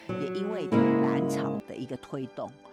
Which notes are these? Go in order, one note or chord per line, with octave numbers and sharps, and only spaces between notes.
F#3
G#2 C#3 G#3 A#3 C#4 E4